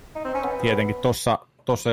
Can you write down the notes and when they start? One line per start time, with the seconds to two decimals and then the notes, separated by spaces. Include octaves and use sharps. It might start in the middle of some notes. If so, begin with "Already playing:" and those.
0.15 D#4
0.25 C4
0.34 C#4
0.44 B3